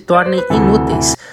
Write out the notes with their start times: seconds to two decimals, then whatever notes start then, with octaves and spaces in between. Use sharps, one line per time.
0.14 D5
0.26 C5
0.38 B4
0.50 D2 C3 E3 A4
0.91 C3 E3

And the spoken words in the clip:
tornem inúteis.